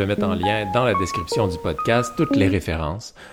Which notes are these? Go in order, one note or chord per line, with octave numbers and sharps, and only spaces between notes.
G#3
G#5
C#6
A#4
D#6
C#4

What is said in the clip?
vais mettre en lien dans la description du podcast toutes les références